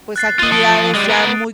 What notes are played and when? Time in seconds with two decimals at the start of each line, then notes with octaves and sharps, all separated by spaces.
0.16 F#6 A6 C7
0.39 F4 D#5 A6 D#7
0.52 F3 A4 D#6 D7
0.95 G3 G#3
1.10 B3 A#4